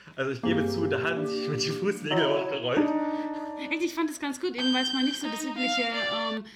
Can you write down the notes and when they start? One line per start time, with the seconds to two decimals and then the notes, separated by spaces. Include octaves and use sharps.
0.43 G2 A#3 C4 G4 G#4
1.17 D4
2.11 F#3 E4 C#5 D#5
2.77 D4 D#4
4.58 G6
5.24 D#4
5.57 F5
5.94 D5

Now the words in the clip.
also ich gebe zu, da haben sich mit die Fußnägel auch gerollt. Echt, ich fand das ganz gut, eben weil es mal nicht so das übliche, ähm,